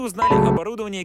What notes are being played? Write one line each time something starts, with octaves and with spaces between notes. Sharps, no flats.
B5
C#2 C#3 F#3 A3 A5